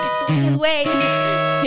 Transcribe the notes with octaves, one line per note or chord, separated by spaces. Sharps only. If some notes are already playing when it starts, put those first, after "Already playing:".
Already playing: B4 D#5
D#3
C#3
D#3 C#5 E5
C#3
D#3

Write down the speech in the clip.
que tú eres, güey. Y